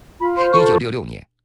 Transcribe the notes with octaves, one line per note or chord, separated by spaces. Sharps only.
F4 B5
C5 C6
A4 C#6